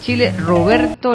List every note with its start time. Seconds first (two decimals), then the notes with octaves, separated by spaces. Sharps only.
0.08 G#2
0.24 F#3
0.40 G#2
0.48 E5
0.56 B1 D#5 F#5
0.71 D#4 E5 G#5